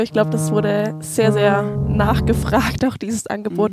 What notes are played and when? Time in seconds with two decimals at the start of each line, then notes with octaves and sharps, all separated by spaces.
0.13 D#3
1.18 C#3 G#3
1.74 F#1 D2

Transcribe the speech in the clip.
Ich glaube, das wurde sehr, sehr nachgefragt, auch dieses Angebot.